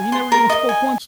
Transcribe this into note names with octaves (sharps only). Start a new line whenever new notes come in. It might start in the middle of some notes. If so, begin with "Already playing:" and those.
Already playing: G#5
C6
A#4
D#5
G#5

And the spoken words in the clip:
he never even spoke once